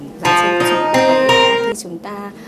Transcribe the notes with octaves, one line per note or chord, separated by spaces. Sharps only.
F3
D#4
C4
A#4